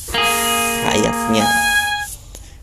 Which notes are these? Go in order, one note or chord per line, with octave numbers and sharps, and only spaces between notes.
A#3 G#4
G#5